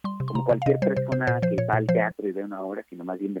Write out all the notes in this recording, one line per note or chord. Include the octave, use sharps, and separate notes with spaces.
G3 C6
C3
C6
C3 A#5
C3
F5
C3 D#5
G3 C5
C3 C5
C3 C5
A#2 C5
F3 C5
A#2 C#5
A#2
F3 C5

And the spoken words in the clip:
como cualquier persona que va al teatro y ve una obra, sino más bien de